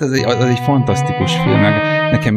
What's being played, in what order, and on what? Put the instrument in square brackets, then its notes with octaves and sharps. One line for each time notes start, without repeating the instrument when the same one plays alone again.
[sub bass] A#2 [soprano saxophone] B3
[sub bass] B2
C#3
[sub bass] C3 [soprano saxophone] B3
[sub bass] C#3
[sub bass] D3 [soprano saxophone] B3
[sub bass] E3 [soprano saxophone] C4
[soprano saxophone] B3
C4
D4
[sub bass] D#3 [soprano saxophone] D#4
[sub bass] D3
D3
D#3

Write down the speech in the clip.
ez egy, az egy fantasztikus film, meg nekem